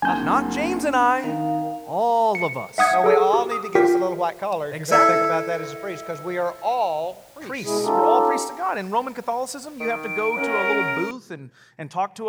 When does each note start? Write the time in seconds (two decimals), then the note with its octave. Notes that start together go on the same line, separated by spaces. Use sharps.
0.02 F#1 C4 D4 G#5 G6
1.24 D#3 F5
2.35 C#7
2.78 E5 F#5 D#6 G#6 C#7
3.04 G#4 A4
3.33 G4
3.51 D#6
3.75 F4 G4 A#4 G5 B6
4.92 E4 A4 D5 E5
7.65 B2 G#3 E4 G#4
7.84 C#4 D#4 F4 G4 A4
9.80 D#3 D7
10.36 F#2 C#4 A#4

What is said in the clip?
Ah. Not James and I, all of us. No, we all need to get us a little white collar Exactly. think about that as a priest, because we are all priests. priests. We're all priests to God. In Roman Catholicism, you have to go to a little booth and, and talk to